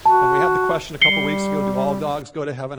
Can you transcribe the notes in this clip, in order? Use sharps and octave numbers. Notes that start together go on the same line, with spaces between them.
F#4 A5
G3 C7 C#7 G7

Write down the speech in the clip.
And we had the question a couple weeks ago, do all dogs go to heaven?